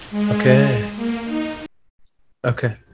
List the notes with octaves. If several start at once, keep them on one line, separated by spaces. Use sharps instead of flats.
G#3
A#3
D#4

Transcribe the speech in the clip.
أوكي. أوكي.